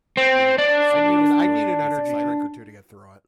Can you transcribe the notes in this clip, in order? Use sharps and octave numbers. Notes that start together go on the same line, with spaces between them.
C4
D4